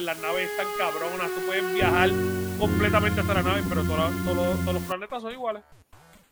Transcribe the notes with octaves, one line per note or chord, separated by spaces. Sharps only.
G#4
F#4
F#2 A#2
F2 G#2 F4
F2
F#2 F4
F#2
F2
F#2
F#2
F2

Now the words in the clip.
Las naves están cabronas. Tú puedes viajar completamente hasta la nave, pero todos los- todos los planetas son iguales.